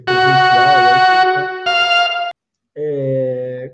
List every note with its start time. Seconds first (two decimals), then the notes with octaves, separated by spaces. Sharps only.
0.07 F#4
1.66 F5